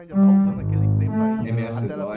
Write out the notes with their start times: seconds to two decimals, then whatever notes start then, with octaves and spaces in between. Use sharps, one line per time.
0.16 G3
0.56 G#1
1.13 A3
1.49 A#2